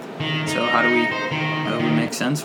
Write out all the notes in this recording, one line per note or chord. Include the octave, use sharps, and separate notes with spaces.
D#3
D#4
C5
D#3
D#5
D#3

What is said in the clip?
So how do we how do we make sense?